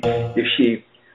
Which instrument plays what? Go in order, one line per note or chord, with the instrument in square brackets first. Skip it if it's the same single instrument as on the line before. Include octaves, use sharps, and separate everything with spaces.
[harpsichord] A#2